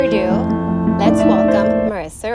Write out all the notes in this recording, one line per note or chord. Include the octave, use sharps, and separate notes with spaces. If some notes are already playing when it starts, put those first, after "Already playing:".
Already playing: E3 C5
A3
F2
A3
F2
A3
A2 D5
A2 E5
D5
A2 C5
A#3 C5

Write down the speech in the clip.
ado, let's welcome Marissa